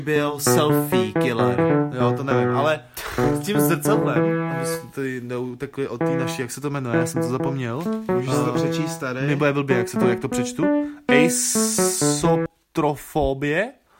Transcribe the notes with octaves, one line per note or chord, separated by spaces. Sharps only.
D3
B2
D3
F#3
E3
B2
E3
D3
B2
B2
B2
D3
D3
D3
E3
D3
E3
E3
E3
E3
E3
A3
F#3
D3
E3
F#3
A3
F#3
B3
D4
B3
A3
F#3
D3
E3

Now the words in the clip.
byl selfie killer. Jo, to nevím, ale s tím zrcadlem, aby jsme tady neutekli od té naší, jak se to jmenuje, já jsem to zapomněl. Můžeš si to Eh, přečíst tady? Mi bude blbě, jak se to, jak to přečtu. Aesotrofobie.